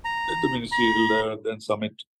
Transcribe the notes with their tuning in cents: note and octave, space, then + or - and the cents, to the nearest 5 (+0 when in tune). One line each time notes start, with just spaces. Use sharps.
A#5 -5
A#5 +35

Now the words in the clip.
the ministerial uh, then summit.